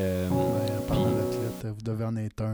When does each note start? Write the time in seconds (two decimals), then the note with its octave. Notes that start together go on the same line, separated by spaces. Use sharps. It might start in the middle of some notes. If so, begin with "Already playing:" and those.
Already playing: F#4
0.30 B2 F#3 C#4
0.89 B2 F#3 C#4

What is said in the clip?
euh, en parlant Puis- d'athlète, vous devez en être un.